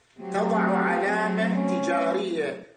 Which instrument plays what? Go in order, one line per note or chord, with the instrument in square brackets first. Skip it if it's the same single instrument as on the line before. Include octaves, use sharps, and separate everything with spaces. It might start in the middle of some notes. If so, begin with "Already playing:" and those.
[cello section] F#3 A3 C4 [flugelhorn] G4
[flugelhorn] C#4